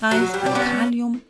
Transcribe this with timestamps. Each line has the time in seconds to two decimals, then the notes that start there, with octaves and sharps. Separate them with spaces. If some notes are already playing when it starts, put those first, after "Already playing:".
0.11 F#3
0.34 G3
0.46 D4
0.55 B3 C#4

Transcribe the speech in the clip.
reich an Kalium